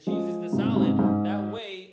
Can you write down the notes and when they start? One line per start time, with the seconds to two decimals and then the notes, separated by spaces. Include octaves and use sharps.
0.07 F3 G#3
0.53 G#2 C3
0.66 A#2
0.76 G#2 C3
0.99 G#2